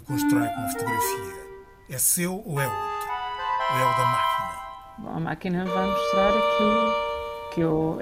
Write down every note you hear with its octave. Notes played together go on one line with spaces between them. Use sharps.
D4
D4
F5
C4
A#4
B5
G4
G#4 A5
F#5 B5
C5 A5
E5 G5 C6
A#4 D5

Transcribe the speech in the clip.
constrói com a fotografia? É seu ou é outro? Ou é o da máquina? Bom, a máquina vai mostrar aquilo que eu,